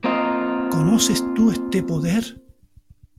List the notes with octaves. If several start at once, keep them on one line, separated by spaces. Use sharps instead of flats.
A#3 C4 F4 A#4 D#5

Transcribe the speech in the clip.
¿Conoces tú este poder?